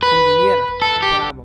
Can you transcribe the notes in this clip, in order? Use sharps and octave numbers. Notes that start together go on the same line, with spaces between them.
B4
A4
G4